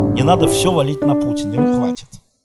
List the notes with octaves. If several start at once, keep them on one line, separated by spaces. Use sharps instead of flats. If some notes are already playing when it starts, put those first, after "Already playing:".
Already playing: A1 G2 D3
G4
E4
G4
D4
B3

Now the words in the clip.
Не надо все валить на Путина, ему хватит.